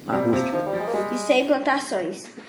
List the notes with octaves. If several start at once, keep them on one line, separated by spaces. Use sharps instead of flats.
C3 G3
C3 F3
D#3 F3
G3
F3
G#3
A#3
G3 G#3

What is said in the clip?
Ah, rústica. E sem plantações.